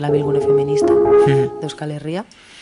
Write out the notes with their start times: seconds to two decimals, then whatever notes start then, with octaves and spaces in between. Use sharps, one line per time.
0.09 A4
0.25 G#4
0.41 G#4
0.82 F4
0.89 G#4
1.05 G#4